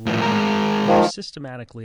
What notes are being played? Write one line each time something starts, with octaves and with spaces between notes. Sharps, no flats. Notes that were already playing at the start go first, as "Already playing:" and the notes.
A2 F3
G#3 A#4
D#3 F3